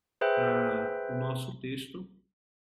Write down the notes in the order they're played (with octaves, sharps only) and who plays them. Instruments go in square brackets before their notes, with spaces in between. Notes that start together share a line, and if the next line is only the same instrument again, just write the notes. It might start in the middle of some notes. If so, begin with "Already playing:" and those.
[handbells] G#4 B4 C5 E5 G5